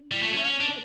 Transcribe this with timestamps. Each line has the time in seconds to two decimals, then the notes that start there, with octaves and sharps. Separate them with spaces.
0.12 G3
0.22 A3
0.33 C#4
0.44 C#4
0.60 D4